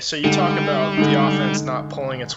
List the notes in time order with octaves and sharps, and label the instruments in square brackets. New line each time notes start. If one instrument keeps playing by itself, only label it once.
[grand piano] D3 G#3 D#4 [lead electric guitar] G3
[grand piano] D3 G#3 D#4